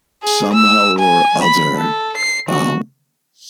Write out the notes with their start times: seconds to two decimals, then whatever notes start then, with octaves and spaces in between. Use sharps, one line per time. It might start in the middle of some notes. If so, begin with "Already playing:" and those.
0.23 G#4
0.53 E6
0.99 G#5
1.44 B5
1.77 A4
2.17 C7
2.49 F#4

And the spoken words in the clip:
somehow or other uh,